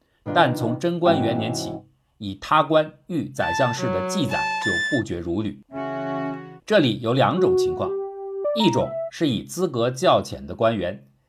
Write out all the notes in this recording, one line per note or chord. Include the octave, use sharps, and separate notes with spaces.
B2 D#3 D4 D#4 F4
G#2 E3 C4 C#4 F#4 G5
A5
F#3
A5
A6
C#3 E3 C#4 F#4 E5
F#4
G4
D5
A#5
E5